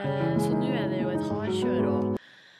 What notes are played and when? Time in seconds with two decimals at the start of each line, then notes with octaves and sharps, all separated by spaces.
0.04 C#3
0.20 E3
0.36 G#3
0.52 D#4
0.67 C#3
0.83 E3
1.00 G#3
1.15 D#4
1.30 G#2
1.47 F#3
1.62 B3
1.78 G#2